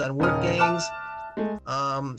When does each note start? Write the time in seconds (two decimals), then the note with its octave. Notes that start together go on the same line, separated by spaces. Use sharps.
0.20 D#1 C#3 C#4 D#4 D#6 F6
0.58 E5 A5 D6 F6 F#6 E7
1.37 G#3 A3